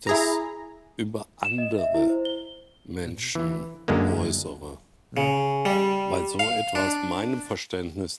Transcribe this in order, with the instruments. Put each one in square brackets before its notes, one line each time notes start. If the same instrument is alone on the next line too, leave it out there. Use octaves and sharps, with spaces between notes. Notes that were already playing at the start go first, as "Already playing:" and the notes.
[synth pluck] E4 G#4 A#5
[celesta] E7
D#5
E5
E4
C5
G7
[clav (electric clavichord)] E3
F#2 D3 G#3 A#3
[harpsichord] C#3
G3
F5
D4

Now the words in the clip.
das über andere Menschen mhm. äußere. Mhm. Weil so etwas meinem Verständnis